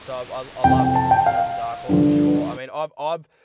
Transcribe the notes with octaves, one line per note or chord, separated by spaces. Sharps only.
F2 C3 E3 G5
G5
A5
G5
F5
G2 D3 F3